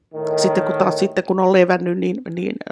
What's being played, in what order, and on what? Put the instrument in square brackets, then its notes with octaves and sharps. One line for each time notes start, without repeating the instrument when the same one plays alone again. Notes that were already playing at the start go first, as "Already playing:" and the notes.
[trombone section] A2 D#3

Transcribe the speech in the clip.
Sitten kun taas sitten kun on levännyt, niin, niin